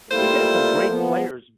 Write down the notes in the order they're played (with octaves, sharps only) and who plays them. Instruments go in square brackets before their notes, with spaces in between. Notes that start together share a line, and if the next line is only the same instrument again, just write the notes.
[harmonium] G3 E4 F4 [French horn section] A3 A#3 A4 [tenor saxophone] C5
[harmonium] F3 B3